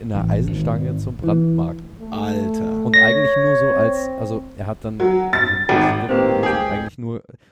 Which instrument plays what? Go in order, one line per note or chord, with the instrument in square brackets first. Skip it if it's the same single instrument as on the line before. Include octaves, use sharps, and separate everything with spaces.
[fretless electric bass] A1
G#1
E3
[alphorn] A3
[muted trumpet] C#5 [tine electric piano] A#6
[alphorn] C4
[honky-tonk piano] F#3
A6
G#1
[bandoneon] D#3 A#3 G4 [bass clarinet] C4 [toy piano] B4 C5
[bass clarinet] C#2 [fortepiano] G#4 G5
[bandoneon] F2